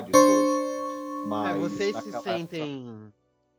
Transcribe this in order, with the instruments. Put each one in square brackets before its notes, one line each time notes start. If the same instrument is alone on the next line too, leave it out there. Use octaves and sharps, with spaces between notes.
[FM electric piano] D4 C#6 [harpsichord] C5